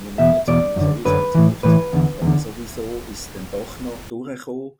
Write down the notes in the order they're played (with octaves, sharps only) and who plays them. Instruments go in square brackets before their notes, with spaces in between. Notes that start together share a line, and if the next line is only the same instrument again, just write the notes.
[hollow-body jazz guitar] E2 B2 E5
E2 B2 D5
F#2 D3
F#2 D3 B4
A2 E3
A2 E3 B4
E2 D3
E2
D3